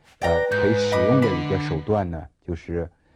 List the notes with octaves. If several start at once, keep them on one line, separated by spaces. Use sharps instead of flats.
B4 D5 G5 A#5
G#2 G6
D#5 B5 D6
D3 B5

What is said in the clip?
呃可以使用的一个手段呢，就是